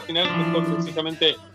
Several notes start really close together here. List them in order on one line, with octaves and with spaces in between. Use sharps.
D4 F3 E3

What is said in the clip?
final que fue precisamente